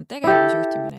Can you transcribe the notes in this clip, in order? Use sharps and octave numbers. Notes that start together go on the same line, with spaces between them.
E4 G4 A4